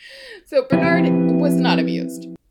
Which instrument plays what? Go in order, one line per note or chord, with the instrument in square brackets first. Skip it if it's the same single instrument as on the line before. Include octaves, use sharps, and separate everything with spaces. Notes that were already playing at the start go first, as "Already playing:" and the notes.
[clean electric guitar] F3 C4 E4 G4 B4 E5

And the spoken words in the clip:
So Bernard was not amused.